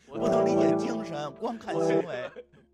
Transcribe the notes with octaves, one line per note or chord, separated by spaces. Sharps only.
A2 E3 G3 E4
E3 G3 E4 G4